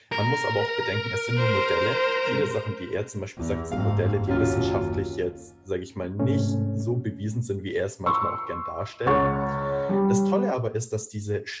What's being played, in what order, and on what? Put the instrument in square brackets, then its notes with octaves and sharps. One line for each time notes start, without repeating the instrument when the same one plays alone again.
[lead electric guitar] A#4
[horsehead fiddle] C5
[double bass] E2
[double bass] F#1 G#2 [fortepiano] F5
[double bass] F#1 D#2 [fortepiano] F#3 C#4 F4
[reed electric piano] G#2 C3 A3 C#4
[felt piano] C6 C#6 E6
C#2 C#5 F#5 C#6 A6
G3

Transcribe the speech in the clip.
Man muss aber auch bedenken, es sind nur Modelle. Viele mhm. Sachen, die er zum Beispiel sagt, sind Modelle, die wissenschaftlich jetzt, sage ich mal, nicht so bewiesen sind, wie er es manchmal auch gern darstellt. Das Tolle aber ist, dass diese